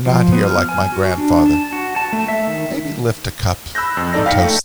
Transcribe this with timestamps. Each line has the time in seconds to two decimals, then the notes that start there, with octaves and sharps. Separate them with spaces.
0.06 F3
0.32 B3
0.45 F6
0.69 G#5
0.92 F#4
1.18 D4
1.46 A5
1.73 F#4
1.96 A5
2.13 A3
2.28 E5
2.47 D#3
3.75 B5 E6 F#6 G6 A#6
3.97 F2
4.13 A#1 D#4 A4 D5 A#6
4.26 F5 G5 A#6 B6 C#7
4.44 A3